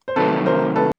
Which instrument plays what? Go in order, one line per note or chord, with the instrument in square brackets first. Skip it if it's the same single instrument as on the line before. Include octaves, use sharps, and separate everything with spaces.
[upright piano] C5
[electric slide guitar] C3 D#3 F#3 A3 [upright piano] A4 B4
[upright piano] A#4 C5
A4 B4